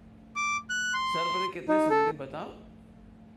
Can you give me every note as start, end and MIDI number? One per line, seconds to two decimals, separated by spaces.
0.36 0.57 86
0.70 0.93 90
0.94 1.46 84
1.69 1.88 63
1.90 2.09 69